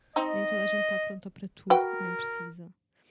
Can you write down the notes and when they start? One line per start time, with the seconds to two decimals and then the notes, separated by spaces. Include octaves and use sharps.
0.16 C4 D#4 D#5
1.70 F#4 A#4 B4 G5